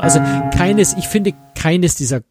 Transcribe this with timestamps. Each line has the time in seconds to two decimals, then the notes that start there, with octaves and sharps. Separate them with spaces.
0.03 C#3
0.40 C#3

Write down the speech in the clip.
Also keines, ich finde keines dieser